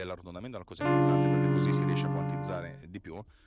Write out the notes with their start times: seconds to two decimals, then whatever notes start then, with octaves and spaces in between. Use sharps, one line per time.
0.81 C#3 F#3 D4 F4